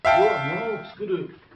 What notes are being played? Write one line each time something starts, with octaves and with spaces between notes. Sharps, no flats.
E5 F5 G5 A5